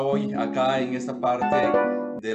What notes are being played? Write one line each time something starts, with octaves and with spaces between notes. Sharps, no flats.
G#3
C#4 F4
G#3
B3 F#4
B3
F4
G#3 F#5 A5
D5 F#5
D4 F4 C#5 F5
B4 D5
B3